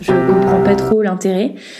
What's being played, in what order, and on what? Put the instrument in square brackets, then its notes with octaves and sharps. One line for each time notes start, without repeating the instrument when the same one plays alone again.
[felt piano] C3 [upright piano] G4
[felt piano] G3
C2
C2